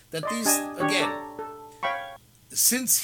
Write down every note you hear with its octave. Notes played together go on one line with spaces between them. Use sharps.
D5 D#5 C6
D4 G4 D#5 G#5 A5
D4 G4 C#5
A4 D5 A#5
A4
C#5 F5 G5 B5 C#6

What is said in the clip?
that these, again, since